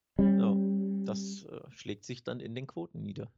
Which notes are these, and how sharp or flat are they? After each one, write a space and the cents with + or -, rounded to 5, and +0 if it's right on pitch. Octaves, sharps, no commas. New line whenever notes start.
G3 +0 C#4 -30